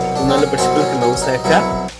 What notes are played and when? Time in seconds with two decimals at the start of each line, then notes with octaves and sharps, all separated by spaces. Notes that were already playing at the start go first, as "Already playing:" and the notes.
Already playing: C2 B2 F#3
0.16 D4
0.29 C4
0.37 C#4
0.58 C2 B2 F#3 C4
0.79 C#4
1.01 C#4
1.22 D#4
1.44 C2 B2 F#3 E4